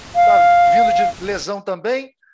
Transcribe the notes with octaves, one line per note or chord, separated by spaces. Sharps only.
F5